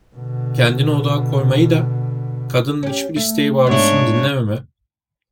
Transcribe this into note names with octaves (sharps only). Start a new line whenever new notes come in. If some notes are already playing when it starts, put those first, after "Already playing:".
B2 D3
C#4 G4
A3
G#2 B3 D4 E4 C#5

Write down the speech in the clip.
kendini odağa koymayı da kadının hiçbir isteği ve arzusunu dinlememe,